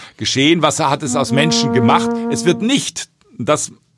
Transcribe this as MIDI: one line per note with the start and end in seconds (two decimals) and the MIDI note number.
1.05 1.21 59
1.27 2.64 58